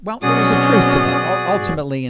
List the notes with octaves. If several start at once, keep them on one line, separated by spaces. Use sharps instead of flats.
B2 F#3 C4 C#4 F#4 G#4 D5 D#6